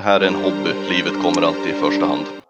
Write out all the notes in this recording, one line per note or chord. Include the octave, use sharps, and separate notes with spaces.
G3 D4 A#4 C5 A#5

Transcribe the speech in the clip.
här är en hobby. Livet kommer alltid i första hand.